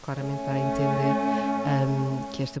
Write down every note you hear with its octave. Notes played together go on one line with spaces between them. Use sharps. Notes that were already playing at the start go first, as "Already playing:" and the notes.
A3 C#4